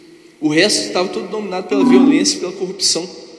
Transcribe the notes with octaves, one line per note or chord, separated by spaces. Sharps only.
C#4
B3
C#4
D4